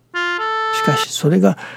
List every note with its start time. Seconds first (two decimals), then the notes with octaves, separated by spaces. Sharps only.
0.15 F4
0.39 A4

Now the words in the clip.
しかしそれが